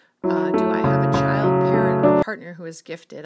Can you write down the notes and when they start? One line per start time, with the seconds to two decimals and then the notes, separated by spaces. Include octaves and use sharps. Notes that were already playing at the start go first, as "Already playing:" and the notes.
0.24 F#3 E4
0.54 A3
0.84 C#3
1.14 C#3
1.44 F#3
1.74 A3
2.03 F#3 D4